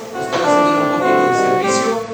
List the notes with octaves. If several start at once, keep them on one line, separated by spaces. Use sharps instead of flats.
A2 A3 C4 F#4
A#2 A3 C4 D4
A2 A3 C4
G2 D3 A3 C4 F#4
C3 D#3 G3
A2 G3 C4 G4